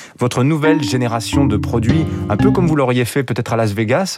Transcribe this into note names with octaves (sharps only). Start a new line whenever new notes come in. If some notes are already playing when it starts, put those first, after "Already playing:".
D4
F2 C#3 C#4 D#4
G2 F3
C2 B2 G#3 B3 C4